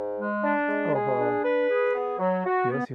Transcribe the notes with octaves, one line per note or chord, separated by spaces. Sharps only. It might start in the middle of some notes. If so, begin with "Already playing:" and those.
Already playing: G#2
G#3
D4
G#3
G#4
D4
B4
G#4
B3
F#3
F#4
B3